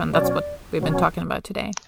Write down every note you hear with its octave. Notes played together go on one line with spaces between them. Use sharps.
B2 F#3 C#4 D5
B2 F#3 C#4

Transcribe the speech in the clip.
And that's what we've been talking about today.